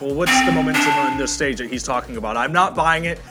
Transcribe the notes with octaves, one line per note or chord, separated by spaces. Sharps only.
C4
D4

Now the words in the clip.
Well, what's the momentum on this stage that he's talking about?" I'm not buying it